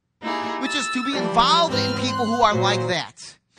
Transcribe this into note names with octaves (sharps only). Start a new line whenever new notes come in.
A#3 D#4 E4 G4 G#4
E6 A6
E3 F3 G3 D4
E2 G#2 C4 B4 F6
C6 F#6
A#2 F#3 C5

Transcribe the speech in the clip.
which is to be involved in people who are like that.